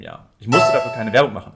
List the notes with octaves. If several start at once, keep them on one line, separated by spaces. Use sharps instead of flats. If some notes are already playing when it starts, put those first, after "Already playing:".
C#5 E5 A5